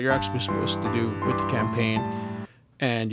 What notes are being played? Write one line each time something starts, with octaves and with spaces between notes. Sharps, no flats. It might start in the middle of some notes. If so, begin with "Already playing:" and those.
G2 A5
E3 G3 C6
G2 D6
E3 G3 C6
D6
C6
A2 C6
G3 A5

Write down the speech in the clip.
you're actually supposed to do with the campaign, and